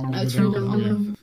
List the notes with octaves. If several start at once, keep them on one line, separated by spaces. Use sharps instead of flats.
C3
G3
G3
G#3
G#3